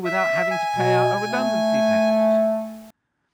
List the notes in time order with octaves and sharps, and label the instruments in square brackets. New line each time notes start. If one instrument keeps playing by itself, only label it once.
[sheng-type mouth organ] E5
G#5
[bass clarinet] B2
A3